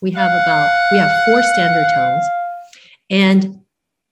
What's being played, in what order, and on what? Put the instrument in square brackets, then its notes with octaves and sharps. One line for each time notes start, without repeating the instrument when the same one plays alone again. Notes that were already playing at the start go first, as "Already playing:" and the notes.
[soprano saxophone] F5 [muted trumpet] F#5